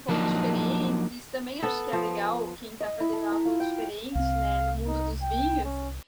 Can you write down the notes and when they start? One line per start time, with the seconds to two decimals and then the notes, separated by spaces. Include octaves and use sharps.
0.09 F3 F#3 A#3 D4 D#4
1.63 B3 A4
1.93 F3
2.81 D#5
3.00 E4
3.13 A4
3.32 A#5
3.45 F4
3.60 G5
4.15 C2 C4 F5
4.87 D#4
5.22 G5
5.65 C#4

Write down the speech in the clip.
pouco diferentes. Isso também acho que é legal, quem está fazendo algo diferente, né? No mundo dos vinhos.